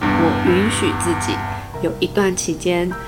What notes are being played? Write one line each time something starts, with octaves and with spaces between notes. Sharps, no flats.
E2 G2